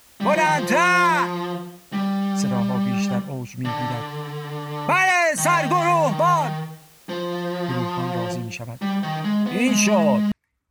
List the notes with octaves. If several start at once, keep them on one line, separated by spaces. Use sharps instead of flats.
G3
F3
D#3
F3
G3
D3
D#3
F3
G3
D#3
G#3
B3
G#3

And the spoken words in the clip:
بلندتر! صداها بیشتر اوج می‌گیرد. بله سرگروهبان! گروهبان راضی می شود این شد.